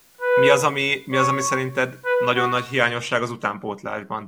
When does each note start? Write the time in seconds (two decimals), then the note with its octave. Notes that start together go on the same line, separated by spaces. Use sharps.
0.21 B4
1.13 C#5
2.05 B4
2.36 F#4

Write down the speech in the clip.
mi az, ami, mi az, ami szerinted nagyon nagy hiányosság az utánpótlásban?